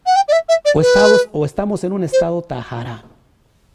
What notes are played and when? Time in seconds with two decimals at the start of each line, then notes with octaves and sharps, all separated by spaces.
0.06 F#5
0.16 G5
0.28 D5
0.32 E5
0.48 E5
0.65 D5
0.81 B4
2.12 C5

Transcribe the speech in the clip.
o estamos, o estamos en un estado tajara?